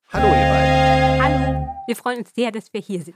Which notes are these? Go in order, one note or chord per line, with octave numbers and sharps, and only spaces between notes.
D2 D3 C4 D#5 F5 G5 G#6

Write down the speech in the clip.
Hallo, ihr beiden. Hallo. Wir freuen uns sehr, dass wir hier sind.